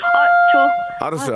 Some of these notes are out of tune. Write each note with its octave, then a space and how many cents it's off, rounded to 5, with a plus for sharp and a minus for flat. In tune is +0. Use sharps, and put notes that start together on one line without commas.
F5 +5